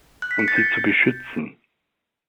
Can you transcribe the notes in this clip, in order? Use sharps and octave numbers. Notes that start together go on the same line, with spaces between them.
F#6
B6
C#7
A6
G6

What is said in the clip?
und sie zu beschützen.